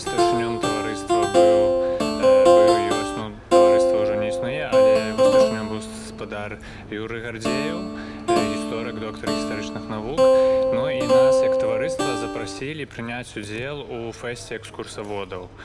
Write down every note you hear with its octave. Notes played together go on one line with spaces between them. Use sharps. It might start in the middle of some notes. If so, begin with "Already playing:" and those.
G4
F4 A4
D4 G4
F4
G4
C4 F4
A3 D4
C4
C4 F4
F4 A4
D4 G4
C4 F4
C4
A3
C4
D4
C4
A3
A3 D4
F4
A3 D4
A3 D4
C4
D4
C4
D4 G4